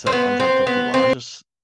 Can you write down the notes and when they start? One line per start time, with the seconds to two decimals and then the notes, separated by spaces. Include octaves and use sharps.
0.07 C4
0.12 B3
0.40 C4
0.67 B3
0.94 C4